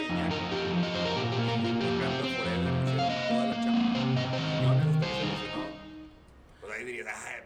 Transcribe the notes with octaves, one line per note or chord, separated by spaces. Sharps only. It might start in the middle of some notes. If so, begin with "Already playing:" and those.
Already playing: D#4
F2
D#4 A#4
F2 G4
F3
D#5
F2 C5
A#4
A#2 G4
G4
A#3
A#4
A#2 F4
F2 G4
C4
C4
F2
C3
C4
F5
A#3 D#5
A#3
A#3
C4
C3 C5
C4 D#5
C5
D#3 D#5
C3
D#3
G3 C5
D#4